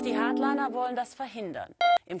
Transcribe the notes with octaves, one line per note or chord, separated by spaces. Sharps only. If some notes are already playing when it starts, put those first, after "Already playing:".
Already playing: B3 D4 G#4
F5